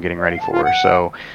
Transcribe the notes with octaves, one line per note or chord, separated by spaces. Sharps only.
D5
F5
A5
F4
F#5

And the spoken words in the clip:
getting ready for. So